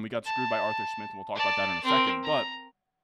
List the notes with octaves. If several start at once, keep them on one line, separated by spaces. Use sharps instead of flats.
A5
D5 A5
C4 A#4
A#5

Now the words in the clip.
We got screwed by Arthur Smith, and we'll talk about that in a second. But